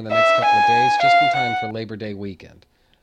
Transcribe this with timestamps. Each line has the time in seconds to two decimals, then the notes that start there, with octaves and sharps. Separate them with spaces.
0.11 E5
0.45 G#5
1.02 F5
1.35 F#5